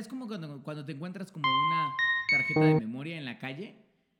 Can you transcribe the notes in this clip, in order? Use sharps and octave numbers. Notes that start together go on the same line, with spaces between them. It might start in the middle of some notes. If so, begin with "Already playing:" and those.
C6
A#6
C#7
D#3